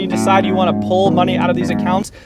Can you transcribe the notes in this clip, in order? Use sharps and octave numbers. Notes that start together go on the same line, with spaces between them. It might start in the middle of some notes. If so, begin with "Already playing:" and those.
Already playing: F#3 A3 C#4 F#4
A2
G#2
D#3 F#3 B3 D#4
G2
G#2